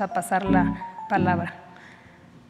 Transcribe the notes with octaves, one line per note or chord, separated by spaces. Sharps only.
F5
A1 A2 F3 G#3 C#4 B5
A#5
A5
G2 D#3 G3 B3 E4